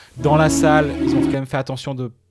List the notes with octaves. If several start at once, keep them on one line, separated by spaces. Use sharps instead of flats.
D#2 D#3 C#4 E4
C#4 E4
D#4 F#4